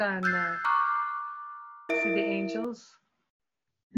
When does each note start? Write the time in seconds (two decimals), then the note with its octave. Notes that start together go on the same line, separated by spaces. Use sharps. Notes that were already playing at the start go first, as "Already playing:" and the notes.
0.23 E6 F#6 G6 A6 C7
0.64 A#5 C#6 D6 F6 F#6
1.89 E4 A#4 E5 D7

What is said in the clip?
on, uh, see the angels?